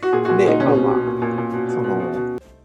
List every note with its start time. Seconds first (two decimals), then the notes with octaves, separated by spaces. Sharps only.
0.03 F#4
0.12 A#2 G#4
0.25 A#2 F#4
0.44 A#2 D#4
0.60 B2 C#4
0.75 B2
0.91 B2
1.06 A#2
1.22 A#2
1.38 A#2
1.53 B2
1.69 B2
1.84 B2
2.00 B2
2.16 B2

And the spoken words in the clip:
で、まあまあ、その、